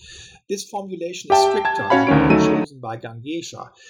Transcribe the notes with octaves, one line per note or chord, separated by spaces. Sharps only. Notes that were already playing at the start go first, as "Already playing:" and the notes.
G4 E5 G5 A5
A5 G#6
C#4 F#4 C#5 F5 B5
D2 D#3 C#4 D7
F#3 A3 D#4 D#7